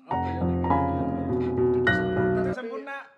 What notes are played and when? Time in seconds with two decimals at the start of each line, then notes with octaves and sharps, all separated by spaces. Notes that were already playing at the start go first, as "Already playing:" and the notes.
0.11 F1 F#5 A#5
0.41 F2
0.64 A#5
0.70 C#3 G#5 B5
0.99 F1
1.29 B2
1.58 B2
1.87 B1 F#6 A#6
2.16 B1